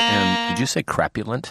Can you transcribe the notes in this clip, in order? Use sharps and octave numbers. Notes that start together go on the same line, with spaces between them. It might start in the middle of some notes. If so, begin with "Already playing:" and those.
Already playing: A#3